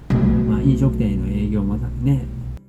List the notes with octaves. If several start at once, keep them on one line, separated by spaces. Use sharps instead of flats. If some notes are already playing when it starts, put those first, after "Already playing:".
B1 A3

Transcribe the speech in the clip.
うん、まあ飲食店の営業もね、